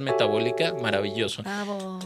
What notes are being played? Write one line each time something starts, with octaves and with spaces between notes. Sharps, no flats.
F#4 G4 A4 C#5 E5 G#5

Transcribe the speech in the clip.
metabólica, maravilloso. Bravo.